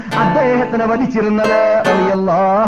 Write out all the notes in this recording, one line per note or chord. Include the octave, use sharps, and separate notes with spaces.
D3 F3 A3 B3
D#4 C5
A3 B3 D#4 G#4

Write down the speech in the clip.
അദ്ദേഹത്തിനെ വധിച്ചിരുന്നത്.